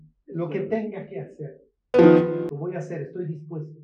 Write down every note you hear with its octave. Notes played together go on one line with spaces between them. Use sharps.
D#3 F3 B3